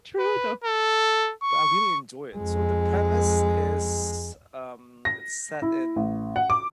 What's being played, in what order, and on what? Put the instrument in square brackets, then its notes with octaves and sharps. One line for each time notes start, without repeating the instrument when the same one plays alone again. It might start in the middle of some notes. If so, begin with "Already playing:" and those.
[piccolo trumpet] B4
A4
C#6
[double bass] F2 G#3
[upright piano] A#6
E4
A1
F#5
D6